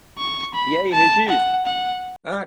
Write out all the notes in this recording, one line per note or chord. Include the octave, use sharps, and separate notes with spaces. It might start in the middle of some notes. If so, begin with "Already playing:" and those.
C#6
B5
A5
F#5
F#5